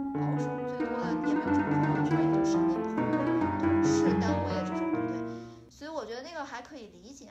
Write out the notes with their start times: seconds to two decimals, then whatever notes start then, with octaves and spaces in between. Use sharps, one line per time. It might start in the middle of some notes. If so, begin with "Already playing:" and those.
Already playing: C#4
0.15 D3
0.37 B3
0.58 B3
0.80 A#3 D#4
1.02 F3
1.23 B3 D4
1.36 D#4
1.45 G2 D4
1.59 D#4
1.67 D3 D4
1.83 D#4
1.88 D#2
1.95 D4
2.10 D#2 E4
2.32 G3
2.54 F3
2.76 A3
2.97 B2 D#4
3.13 D#4
3.20 C#4
3.26 E4
3.41 G2 D#4
3.63 G2 E4
3.84 C#3
4.06 F#2
4.28 D4 D#4
4.50 F#3
4.72 E4
4.93 A#2